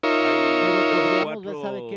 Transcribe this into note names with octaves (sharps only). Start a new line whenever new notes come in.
D#4 F4 A#4 C#5 E5